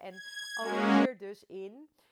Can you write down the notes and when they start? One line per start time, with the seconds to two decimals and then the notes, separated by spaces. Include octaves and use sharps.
0.10 G#6
0.59 G#3 A#3 C#4 F#4